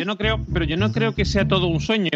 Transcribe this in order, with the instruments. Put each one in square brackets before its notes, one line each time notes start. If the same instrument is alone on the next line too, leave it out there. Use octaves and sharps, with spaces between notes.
[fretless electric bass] C2 A2
D#1 C2 D#3
A2
C#3
E1 C#2
D1 D3 E3 A3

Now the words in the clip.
yo no creo, pero yo no creo que sea todo un sueño.